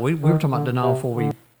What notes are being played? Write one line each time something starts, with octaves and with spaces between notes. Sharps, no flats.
D#3
D3
C3
D3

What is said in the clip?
We we were talking about denial before we